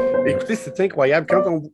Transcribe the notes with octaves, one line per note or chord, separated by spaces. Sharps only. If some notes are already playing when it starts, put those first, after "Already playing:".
Already playing: C5
C5
D5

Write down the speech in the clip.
Écoutez, c'est incroyable. Quand on...